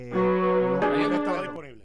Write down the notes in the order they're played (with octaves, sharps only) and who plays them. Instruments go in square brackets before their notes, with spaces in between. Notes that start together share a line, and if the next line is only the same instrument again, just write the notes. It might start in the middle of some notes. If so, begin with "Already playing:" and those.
[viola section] F#3 B4
[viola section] D4 [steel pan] G#4 [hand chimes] D5